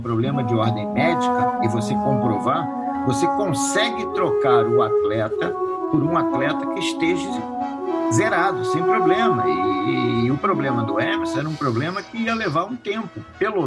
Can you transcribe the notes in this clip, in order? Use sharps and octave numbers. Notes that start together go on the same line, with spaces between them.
G#3
B3
G#3
B3
B3
G#3
G#3
B3
C#4
B3
C#4
C#4
F#4
G#4
G#4
F#4
F#4
E4
E4
C#4
E4
C#4
E4
C#4
B3
C#4
F#4
E4
F#4
F#4
G#3
E4
C#4
E4